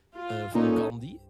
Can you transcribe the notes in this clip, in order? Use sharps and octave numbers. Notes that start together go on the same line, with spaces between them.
F4
A#2 C#4 D#4 A4